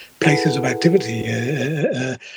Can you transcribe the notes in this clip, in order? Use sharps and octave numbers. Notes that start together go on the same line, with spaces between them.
E4 G#4 A4 B4 F#5